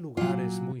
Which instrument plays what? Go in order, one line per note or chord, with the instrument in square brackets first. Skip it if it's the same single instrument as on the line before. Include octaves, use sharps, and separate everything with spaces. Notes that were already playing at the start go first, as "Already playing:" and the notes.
[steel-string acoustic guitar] A#2 F#3 F4